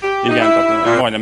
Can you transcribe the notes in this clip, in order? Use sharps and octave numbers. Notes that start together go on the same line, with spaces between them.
G4
D#4
E4
A#2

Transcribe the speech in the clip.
Igen, tehát majdnem